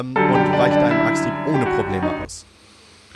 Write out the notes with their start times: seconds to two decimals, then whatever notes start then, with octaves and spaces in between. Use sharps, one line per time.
0.16 F#2 D3 G3 A4
0.35 G4
0.53 D4
0.71 D4
0.91 E4
1.54 G4
1.66 F#4
2.03 D#4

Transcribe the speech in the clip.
Ähm, und weicht deinem Axthieb ohne Probleme aus.